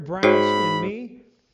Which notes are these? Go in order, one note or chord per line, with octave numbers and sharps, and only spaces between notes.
G#2 F#4 C#5 G5 B5